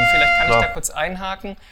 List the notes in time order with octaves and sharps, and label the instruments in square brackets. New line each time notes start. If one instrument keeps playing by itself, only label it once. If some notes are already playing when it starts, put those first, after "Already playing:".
Already playing: [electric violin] F5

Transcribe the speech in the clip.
Kurz, vielleicht kann Klar. ich da kurz einhaken.